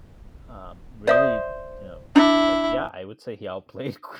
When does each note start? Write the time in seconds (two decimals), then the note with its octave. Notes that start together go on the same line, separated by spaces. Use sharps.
1.07 C5 D5 E5 D#6
2.16 D4 E4